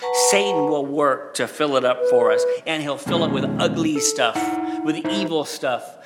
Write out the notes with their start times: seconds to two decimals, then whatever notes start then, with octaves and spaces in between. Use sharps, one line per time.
0.02 B4 F#5 A5 A#5 C#6
1.99 B4
3.06 F2 B2 D#3 F3 G#3 C#4
3.96 A4
4.35 D#4 E4 F#5
5.04 D#4 E4 C5